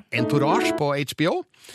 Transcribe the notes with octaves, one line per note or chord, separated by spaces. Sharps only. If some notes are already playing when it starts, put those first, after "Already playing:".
A3 D#4
F#4
E4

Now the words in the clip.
Entourage på HBO.